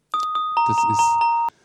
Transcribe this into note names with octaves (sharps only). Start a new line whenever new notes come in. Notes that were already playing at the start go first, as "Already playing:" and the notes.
D#6
D#6
A#5
A#5
A#5
A#5